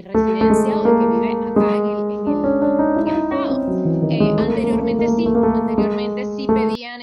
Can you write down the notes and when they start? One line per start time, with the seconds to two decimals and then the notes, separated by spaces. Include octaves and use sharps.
0.14 A3
0.41 A3
0.50 G#3
0.85 A#3
1.56 G#3
2.27 D4
2.44 C#4
2.62 D4
2.79 D#4
2.96 E4
3.07 D#4
3.15 E4
3.32 C#4
3.50 C4
3.68 F#3
3.85 E3
4.02 D#3
4.20 G#3
4.37 A3
4.46 A#3
4.55 A3
4.64 A#3
4.72 A3
4.81 A#3
4.91 A3
4.99 A#3
5.08 A3
5.18 A#3
5.26 A3
5.35 A#3
5.43 A3
5.78 G#3
6.49 A3